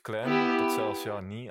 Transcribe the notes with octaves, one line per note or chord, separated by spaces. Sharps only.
B3 E4 G4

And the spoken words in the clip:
klein, tot zelfs ja, niet.